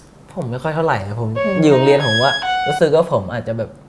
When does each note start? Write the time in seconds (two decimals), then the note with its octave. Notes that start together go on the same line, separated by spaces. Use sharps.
1.36 C#5
1.70 D#4
2.02 G#6
2.45 F#5